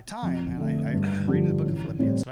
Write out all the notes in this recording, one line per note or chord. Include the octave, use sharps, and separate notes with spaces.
F2
D3 A3
G2
D3 F3 D4 G4
A1
A2 G3 C4